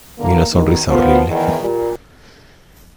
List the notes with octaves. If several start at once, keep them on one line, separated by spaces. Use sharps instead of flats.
E2 D3 A#3
G2 B2 D#3
A#2 F3 B3
E2 D#3
A#2 G3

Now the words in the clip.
y una sonrisa horrible.